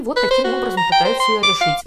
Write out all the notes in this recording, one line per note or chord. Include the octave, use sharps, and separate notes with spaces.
B4
C5
F#4
A#5
G5
C5
C6
D6
F5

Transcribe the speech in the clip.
вот таким образом пытаются ее решить.